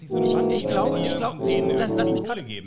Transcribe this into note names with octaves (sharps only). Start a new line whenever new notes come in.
G#2 E3 A#3 F#4
E2 G#2 C#3 C#4 C5
F#2 A2 C3 G4
A2 D3 F#3 A3 E4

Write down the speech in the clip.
nicht so eine ich, Bank ich glaube, ich glaube, und denen lass, lass irgendwie mich Kohle grad, geben.